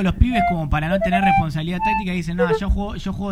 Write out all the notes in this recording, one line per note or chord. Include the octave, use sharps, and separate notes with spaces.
F5
D5
E5
F5
G5
A5
B4
A4